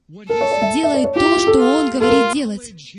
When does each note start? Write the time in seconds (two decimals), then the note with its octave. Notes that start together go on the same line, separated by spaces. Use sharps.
0.29 A4 A#4
0.41 C#5
0.51 D5
0.62 E5
0.83 E5
0.94 D5
1.04 C#5
1.15 F4 G4
1.25 E4
1.37 F4
1.47 A4
1.58 F4
2.00 F4 A4
2.10 A#4